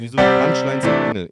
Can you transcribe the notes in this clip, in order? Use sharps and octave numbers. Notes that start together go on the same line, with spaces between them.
C3 G3 C4 D5 F#5
C3 E3 A3 D4